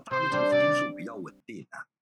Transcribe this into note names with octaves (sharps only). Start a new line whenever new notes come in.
C3 C5
G3 D4
C3 D5